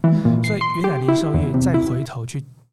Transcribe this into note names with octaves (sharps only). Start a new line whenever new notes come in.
E3
A#2
C7
C6
G4
E4
E2
C3
E4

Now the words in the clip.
嗯，所以原来零售业再回头去